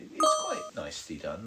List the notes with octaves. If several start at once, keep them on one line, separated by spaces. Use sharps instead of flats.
D#5 D6 D#6